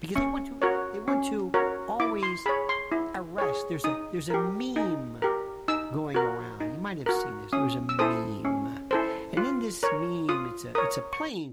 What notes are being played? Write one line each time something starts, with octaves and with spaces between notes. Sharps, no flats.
C#4 C#6
F#4 A#4 C#5
C#4
F#4 A#4 C#5
E4 D6
C6
G#4 C#5 B5
C6
E4
G#4 C#5
D#4 D#6
G4 A#4
D#4
G4 A#4
D#4 E6
F#4 A#4
D#4
F#4 A#4
C#4 D#6
E6
E4 A4 C5 D#6
C#4
E4 A4 C5
F4
A#4 C#5
F4 D#6
A#4 C#5 D#6
C#6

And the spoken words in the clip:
Because they want to they want to always arrest. There's a there's a meme going around. You might have seen this. There was a meme, and in this meme, it's a it's a playing